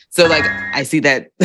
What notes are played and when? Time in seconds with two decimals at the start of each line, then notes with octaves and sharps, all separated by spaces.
0.25 G#6
0.32 C7
0.39 A#6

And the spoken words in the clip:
So, like, I see that.